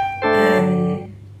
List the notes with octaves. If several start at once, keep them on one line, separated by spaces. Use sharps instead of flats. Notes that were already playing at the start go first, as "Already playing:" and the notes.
Already playing: G5
A3 D4 A4 C5
D3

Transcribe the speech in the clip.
um,